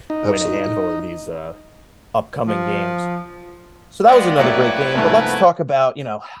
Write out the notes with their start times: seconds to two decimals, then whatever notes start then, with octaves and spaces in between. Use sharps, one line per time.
0.10 D#4
2.47 F3
4.06 G#3 A#3 B3 D5 G5
4.37 A#1 F#3 A3 E4 B4
4.95 C2 G#2 F3 A3 B3 A#5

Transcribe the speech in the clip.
win Absolutely. a handful of these uh upcoming games. So that was another great game but let's talk about you know